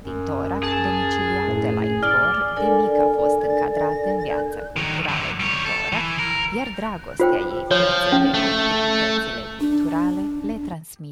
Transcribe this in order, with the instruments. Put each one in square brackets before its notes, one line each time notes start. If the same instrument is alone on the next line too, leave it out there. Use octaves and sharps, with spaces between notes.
[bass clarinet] F#2
[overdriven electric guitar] G#4 [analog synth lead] A5
[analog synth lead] A2
[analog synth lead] D5 [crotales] F6
[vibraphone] D4 A4 A#4 D5 G#5
[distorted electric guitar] D#3 F#3
D3 F#3
G3 C#5
A4
E3
A#4
[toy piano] F4 C5 G5
[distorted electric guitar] F3 [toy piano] C#5
[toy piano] C#4
[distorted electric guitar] A3
[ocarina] D4